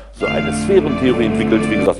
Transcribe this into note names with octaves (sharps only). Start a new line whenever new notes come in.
F2 D3 A3 F5
D5
D5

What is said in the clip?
so eine Sphärentheorie entwickelt. Wie gesagt,